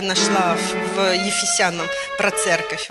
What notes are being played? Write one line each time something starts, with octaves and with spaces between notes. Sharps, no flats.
F3 G3 G#3 E4 A4
F#3 G3 A3 A4
F5
C#5
A4 D#5 A5